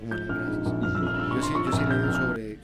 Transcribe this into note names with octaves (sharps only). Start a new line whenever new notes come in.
F3 G6
A#1 F6
G#2
A#1
F3 F6
E6
G1
F6
G2 E6
C#6
G1
C6
F3 C#6
E6
A#1
F6
A#2 G6
F6
A#1
F6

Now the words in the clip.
como en las grasas. Yo sí, yo sí he leído sobre,